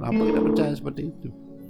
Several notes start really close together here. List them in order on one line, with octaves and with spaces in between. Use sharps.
A3 A4 E4 A#4 D4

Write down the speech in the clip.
Kenapa kita percaya seperti itu?